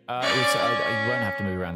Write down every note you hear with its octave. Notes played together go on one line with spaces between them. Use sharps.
C#4 D5
C#4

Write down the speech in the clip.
Uh, it's, uh, you won't have to move around